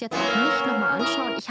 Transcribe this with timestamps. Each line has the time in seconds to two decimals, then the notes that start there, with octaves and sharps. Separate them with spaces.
0.11 F#3 A#3 B3 C#4 E4 G#5 C6
0.28 A#4 F5 F6
0.99 E4 A#4 D#6